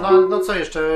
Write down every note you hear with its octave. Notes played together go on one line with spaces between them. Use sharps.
F#4
F#4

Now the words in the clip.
no. ale no co jeszcze,